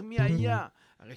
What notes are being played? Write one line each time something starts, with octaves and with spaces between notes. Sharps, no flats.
C3
E3
A2